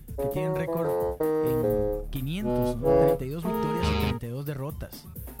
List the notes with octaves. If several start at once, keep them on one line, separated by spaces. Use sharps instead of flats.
C#3
F#3
E3
F2
D#3
G#2
B2
C#3 E3
A3 G#4 A#4
D#2 G#2